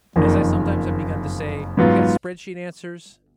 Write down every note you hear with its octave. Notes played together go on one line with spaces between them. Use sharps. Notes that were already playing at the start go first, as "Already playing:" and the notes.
F#1 F2 D#3 A#3
G#2 F#3 B3 F4